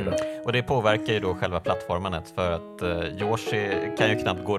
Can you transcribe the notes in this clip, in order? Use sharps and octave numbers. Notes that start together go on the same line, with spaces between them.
D#4 B4 D#5
F#3
D#4
F#3
E3 A4 C#5
E3
G#3
D#4
D#3 G#4 B4
F#4 A4
D#3
E4 G#4
B3 D#4 F#4
D#4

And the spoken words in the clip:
Mm. Och det påverkar ju då själva plattformandet för att uh, Yoshi kan ju knappt gå